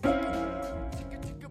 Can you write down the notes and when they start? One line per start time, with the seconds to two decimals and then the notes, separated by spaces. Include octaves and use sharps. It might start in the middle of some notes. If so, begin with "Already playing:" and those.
0.03 C4 C#4 E4 F5